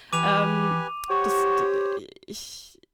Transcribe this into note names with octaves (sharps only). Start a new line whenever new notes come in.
E3 G4 B4 G#5 D6 D#7 F7
G4 C5 C#5 F#5 C#6